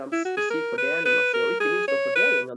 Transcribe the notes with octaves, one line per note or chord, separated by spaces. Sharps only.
E4
F#4
G#4
A#4
B4
B4
A#4
G#4
C#5
B4